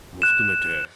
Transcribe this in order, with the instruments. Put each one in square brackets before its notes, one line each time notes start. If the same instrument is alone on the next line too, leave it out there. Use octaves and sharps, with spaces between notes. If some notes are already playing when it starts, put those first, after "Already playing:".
[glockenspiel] F#6 E7